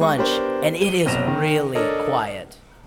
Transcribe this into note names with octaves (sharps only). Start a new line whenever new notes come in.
G#3 C#6
B3 D4 G4 A#4 C5
D#7 G7
F#1 B1 C4 A#6 E7 F7
D#3
D4 A4 A#4 C#5 D#5